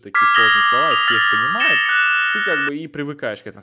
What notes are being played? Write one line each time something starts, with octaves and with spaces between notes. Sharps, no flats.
D6 F6 G#6 B6 C7
D#6 G#6 A#6 F7 G7
D#6 F7
F6 A6 F#7
A6 A#6 C#7 E7 G7
F#6 C#7